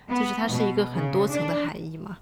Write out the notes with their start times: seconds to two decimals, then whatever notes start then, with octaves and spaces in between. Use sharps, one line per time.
0.11 B3
0.51 B2
0.93 C#3
1.31 D4